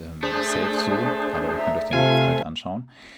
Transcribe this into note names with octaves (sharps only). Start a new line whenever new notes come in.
A3 D4 G#4 C5
E5 A#5
C3 A3 F4 F5 G#5